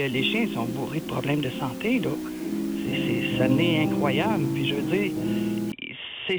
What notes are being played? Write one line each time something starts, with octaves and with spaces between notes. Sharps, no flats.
F3 G#3 C#4 E4 G4
F3 A3 C4 D#4
F3 A3 D4 F#4
F#3 A3 C4
F#3 B3 D#4 F#4
E3 G#3 C#4 F4 G#4
D3 G3 C4 E4
B2 G#3 C4 D#4
G#2 E3 G3
C#3 E3 A3
D#3 F#3 A3
A#2 F3 G#3 B3 E4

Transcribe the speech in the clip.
euh, les chiens sont bourrés de problèmes de santé là. C'est c'est ça n'est incroyable. Puis je veux dire ces